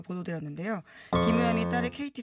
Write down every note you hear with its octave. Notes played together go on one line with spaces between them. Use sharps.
F2 C#6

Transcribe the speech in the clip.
보도되었는데요. 김 의원이 딸의 KT